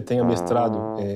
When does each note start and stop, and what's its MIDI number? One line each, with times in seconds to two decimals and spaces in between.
0.20 0.52 41
0.55 1.04 45